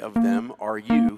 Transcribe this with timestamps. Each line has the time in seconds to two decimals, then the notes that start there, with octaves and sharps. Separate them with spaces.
0.16 A#3
0.90 A#3